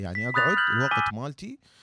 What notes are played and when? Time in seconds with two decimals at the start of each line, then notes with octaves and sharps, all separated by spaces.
0.15 B6
0.34 B5 D#6 F#6 A6 F7
0.57 F6 G6 F#7
0.91 G#5 D6 E6 B6 D#7 G7